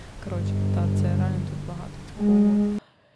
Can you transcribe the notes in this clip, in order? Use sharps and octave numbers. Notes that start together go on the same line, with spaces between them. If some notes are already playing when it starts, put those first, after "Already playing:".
G1
G#3